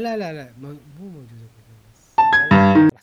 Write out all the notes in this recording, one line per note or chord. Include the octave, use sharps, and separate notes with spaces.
A5
G#6
G2
D#3